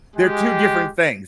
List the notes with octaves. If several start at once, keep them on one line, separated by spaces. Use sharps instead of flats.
G#3 G4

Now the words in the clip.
They're two different things.